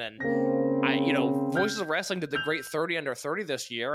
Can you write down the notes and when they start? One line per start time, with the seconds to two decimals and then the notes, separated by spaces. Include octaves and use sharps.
0.20 C#3 A#3 C4 A#6
1.55 F6 G6
2.35 E6 G6 F7